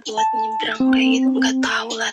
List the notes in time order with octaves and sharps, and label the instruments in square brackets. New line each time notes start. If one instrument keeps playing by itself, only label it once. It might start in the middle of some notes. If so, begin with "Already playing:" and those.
[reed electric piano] A5
C4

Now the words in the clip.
buat nyebrang kayak gitu. Nggak tahu lah